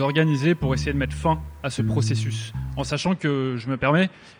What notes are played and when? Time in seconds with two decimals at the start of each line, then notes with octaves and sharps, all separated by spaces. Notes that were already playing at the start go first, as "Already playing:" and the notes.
0.04 B5
0.63 D2
1.78 A2
2.54 C2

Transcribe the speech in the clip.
organisez pour essayer de mettre fin à ce processus En sachant que, je me permets,